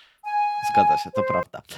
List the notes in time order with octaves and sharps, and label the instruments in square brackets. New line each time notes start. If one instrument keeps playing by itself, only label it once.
[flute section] G#5
C5